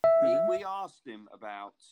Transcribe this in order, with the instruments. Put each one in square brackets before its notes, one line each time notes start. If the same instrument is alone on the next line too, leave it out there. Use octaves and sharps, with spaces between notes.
[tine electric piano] E5